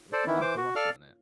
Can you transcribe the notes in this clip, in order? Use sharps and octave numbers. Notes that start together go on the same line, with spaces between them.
A4 C5 D5
D#3 E3 E4
E3 C5 D6
F#4
A4 D5 F5 F6